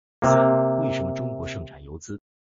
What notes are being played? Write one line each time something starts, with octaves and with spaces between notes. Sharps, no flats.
C3 A#3